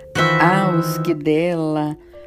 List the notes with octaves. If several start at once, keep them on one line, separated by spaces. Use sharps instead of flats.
D#3 E3 F4 F#4 C5 E5